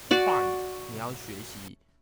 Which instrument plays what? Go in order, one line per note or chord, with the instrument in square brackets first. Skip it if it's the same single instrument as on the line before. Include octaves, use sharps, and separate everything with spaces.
[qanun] F#4 D5